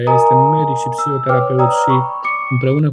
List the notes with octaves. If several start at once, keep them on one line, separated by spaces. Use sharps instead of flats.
F#4 A#4 D#5 G#5 A#5 D#6
E6
B4 C#5 G5 D6 F6
D5 G5 A#5 D#6 E6
B5 C#6
D6 C#7